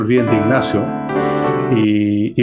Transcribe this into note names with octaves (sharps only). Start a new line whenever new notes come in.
D4
D3 A3 C4 E4
D3 A3 C4
D3 A3 C4
G4
D3 A3 C4 D4 F#4
C3 G3 C4 F#4 A4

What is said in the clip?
olviden de Ignacio. Y,